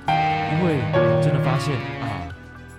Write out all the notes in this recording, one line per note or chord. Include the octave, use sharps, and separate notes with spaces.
G2 D#3 F5 G5
A#2 C#5
C#3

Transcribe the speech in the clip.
因为真的发现啊，